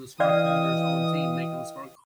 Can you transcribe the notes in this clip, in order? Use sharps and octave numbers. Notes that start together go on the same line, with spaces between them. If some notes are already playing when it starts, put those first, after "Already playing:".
E3 C#4 D5 D#5 F5 G5 D#6